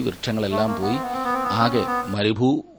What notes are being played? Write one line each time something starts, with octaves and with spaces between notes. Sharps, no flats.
A3
A#3
B3
C4
B3
C4
B3
C4
B3
C#4
C4
B3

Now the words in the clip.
വൃക്ഷങ്ങളെല്ലാം പോയി ആകെ മരുഭൂ